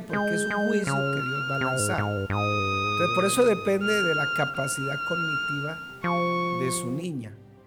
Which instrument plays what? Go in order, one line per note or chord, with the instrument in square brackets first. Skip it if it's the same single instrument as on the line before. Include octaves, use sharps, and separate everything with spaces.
[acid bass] G#3 [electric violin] G6
[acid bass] G#3
[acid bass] C#3 [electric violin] F6
[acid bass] C3
G#2
G#2
G2
G2
[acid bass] G#2 [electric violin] D#6
[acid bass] G2
G#2
A#2
C3
G#2
[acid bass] A#2 [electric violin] F6
[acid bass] D#3
C#3
D#3
C#3
[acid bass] D#3 [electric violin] F6
[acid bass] F3 [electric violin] C#6